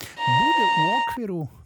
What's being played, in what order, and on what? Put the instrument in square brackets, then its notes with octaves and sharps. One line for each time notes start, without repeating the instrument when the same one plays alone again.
[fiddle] A#5